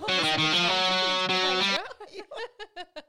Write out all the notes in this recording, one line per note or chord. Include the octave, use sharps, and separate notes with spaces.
F#3
E3
D#3
D#3
F3
F#3
F#3
G3